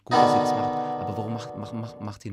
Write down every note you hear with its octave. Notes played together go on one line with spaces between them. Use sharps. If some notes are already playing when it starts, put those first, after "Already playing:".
B2 D3 D#3 B3 D#4